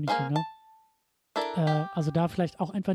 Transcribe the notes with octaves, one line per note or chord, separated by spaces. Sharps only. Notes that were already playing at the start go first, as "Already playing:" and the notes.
A#3 D4 G#4 C5 F5
A5
D4 E4 A4 A#4 D5
G4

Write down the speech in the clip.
nicht jünger. Äh, also da vielleicht auch einfach